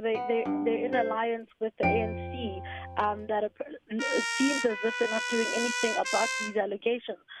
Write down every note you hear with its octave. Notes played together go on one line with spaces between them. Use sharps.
B3
G2
C5
F2 G5 D7
A#4
B4
C5